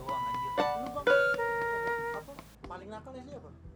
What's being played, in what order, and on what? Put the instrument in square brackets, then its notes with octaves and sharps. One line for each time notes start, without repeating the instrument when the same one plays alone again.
[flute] B5
[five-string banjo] D5 F#5 A5
[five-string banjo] B4 C#5 [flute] F6
[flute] A#4